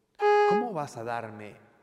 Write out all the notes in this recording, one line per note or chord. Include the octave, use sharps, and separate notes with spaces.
G#4